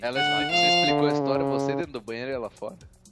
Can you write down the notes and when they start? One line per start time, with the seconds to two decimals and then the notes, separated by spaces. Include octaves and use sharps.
0.16 D3 F#5
0.51 F3 F5
0.86 D3
1.21 C#3